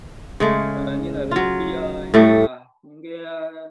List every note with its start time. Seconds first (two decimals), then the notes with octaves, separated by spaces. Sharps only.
0.40 C#3 G#3 A3
1.31 F#3 F4
2.14 A2 G3 A3